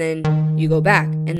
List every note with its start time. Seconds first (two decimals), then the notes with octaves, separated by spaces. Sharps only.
0.24 D#3